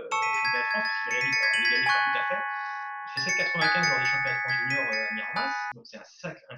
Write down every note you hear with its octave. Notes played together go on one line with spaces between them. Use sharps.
A5 C#6 E6 C#7 E7
B6 D#7
B6 D#7
G#6 B6
A6
G#6
A6
A6 C#7
B6 D#7
A6 C#7
G#6 B6
D#7 F#7
G#6 B6
A6
G#5 C#6 F#6 G#6
A6
A6 C#7
A6
G#5 D#6 F#6 G#6 B6
A6 C#7
A6 C#7
G#6 B6
G#6 B6
B6 D#7
A6 C#7
G#5 B5 D#6 F#6 A6